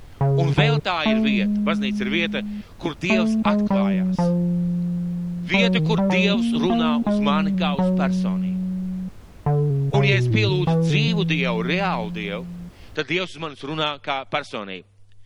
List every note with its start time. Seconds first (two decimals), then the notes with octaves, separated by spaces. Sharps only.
0.21 C#3
0.58 D3
1.06 A3
1.29 G#3
1.37 G3
1.44 G#3
3.10 A3
3.46 G#3
3.70 G3
3.94 F#3
4.19 F3
5.54 G3
5.62 F#3
5.79 D#3
5.87 E3
5.98 G3
6.10 F#3
6.34 A#3
6.70 A#3
7.07 G#3
7.31 G3
7.54 F#3
7.79 F#3
9.46 D3
9.70 C#3
9.94 C#3
10.13 B2
10.30 A2
10.49 D3
10.67 E3
10.90 D3
11.08 F3
11.15 E3
11.39 F3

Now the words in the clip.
Un vēl tā ir vieta, baznīca ir vieta, kur Dievs atklājās. Vieta, kur Dievs runā uz mani kā uz personību. Un ja es pielūdzu dzīvu Dievu, reālu Dievu, tad Dievs uz manis runā kā personību.